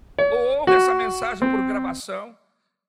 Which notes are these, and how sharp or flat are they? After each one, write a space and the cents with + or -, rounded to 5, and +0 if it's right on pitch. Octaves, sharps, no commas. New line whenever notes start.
C#5 +40
F#4 +10
C4 -5